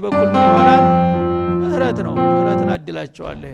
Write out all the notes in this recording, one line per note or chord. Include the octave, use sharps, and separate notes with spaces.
G2 D4
C4
F3
C4
F2
F3
F3
A#2
F3 C4
G2